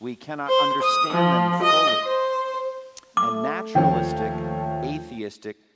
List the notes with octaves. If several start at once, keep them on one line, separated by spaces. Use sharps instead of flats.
C5
D#6
F3
D#5
C5
A3 D6
D#2 F3 C#4 G5